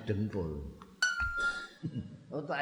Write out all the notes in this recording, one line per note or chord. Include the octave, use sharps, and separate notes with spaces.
F6 F#6